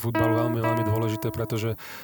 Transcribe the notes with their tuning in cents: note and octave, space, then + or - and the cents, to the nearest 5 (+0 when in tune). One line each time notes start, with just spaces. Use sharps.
E4 -45
E4 -25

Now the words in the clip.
futbal veľmi, veľmi dôležité, pretože